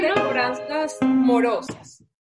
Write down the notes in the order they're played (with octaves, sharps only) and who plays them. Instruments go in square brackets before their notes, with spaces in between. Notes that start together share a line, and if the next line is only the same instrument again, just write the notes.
[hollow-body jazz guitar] G#4 C5 D#5
C4